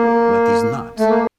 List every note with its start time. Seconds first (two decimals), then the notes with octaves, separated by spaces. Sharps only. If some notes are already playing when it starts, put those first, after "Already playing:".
Already playing: A#3
0.99 A3
1.09 A#3